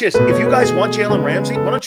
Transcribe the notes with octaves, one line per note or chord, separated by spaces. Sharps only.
B2 A3 B4
C#5
B4
G#4
C#3 G#3 B3
A4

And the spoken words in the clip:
this, if you guys want Jalen Ramsey, why don't